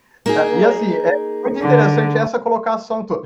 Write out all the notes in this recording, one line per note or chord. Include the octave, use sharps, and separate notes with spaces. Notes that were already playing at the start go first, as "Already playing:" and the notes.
A#3 D#4 G#4
D3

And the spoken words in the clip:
é, Oi. e assim, é muito interessante essa colocação toda.